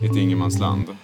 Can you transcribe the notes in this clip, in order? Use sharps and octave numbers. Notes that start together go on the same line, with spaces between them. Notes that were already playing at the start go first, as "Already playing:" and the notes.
Already playing: A2
C#4
G2
G3